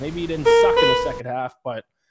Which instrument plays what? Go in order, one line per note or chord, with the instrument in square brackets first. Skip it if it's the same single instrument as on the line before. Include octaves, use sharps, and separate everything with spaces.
[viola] A#4
B4